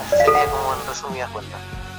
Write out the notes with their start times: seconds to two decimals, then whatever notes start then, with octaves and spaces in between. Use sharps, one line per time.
0.12 D5
0.20 F5
0.27 A4
0.35 F#5